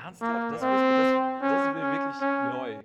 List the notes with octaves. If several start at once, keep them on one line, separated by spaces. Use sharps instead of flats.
A#3
C4
C#4
C#4
C#4